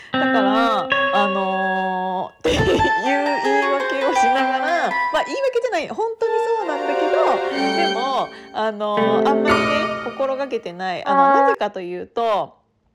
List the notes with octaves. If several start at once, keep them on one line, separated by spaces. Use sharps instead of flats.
C4
C#5
A4
A5
G4
A#5
G#4
F#4
C5
B4
G4
C4
F4
B5
A#4 A5
F#4 G4 C5 D5 F5 A#5
G3 A3 C#4 G5 G6 C#7
C3 A3
D#5 D6 F6 C#7
C#4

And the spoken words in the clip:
だからあのー、 っていう言い訳をしながらまあ言い訳じゃない本当にそうなんだけどでもあのーあんまりね、心がけてない。あの、なぜかというと、